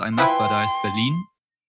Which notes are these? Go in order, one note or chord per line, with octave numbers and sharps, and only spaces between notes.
F3 E4 B4 G5 G#5 C6